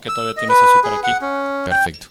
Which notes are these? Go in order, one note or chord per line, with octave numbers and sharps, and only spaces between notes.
E6
D#5
B4
G#4
F#5
C#4
G5